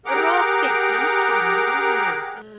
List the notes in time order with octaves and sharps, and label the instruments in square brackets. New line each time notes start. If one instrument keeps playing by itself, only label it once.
[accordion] G4 G#4 A#4 F#5 A#5 D6